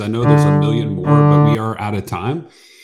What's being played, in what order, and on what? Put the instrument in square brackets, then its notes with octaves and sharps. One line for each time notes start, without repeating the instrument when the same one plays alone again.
[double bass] D3
D3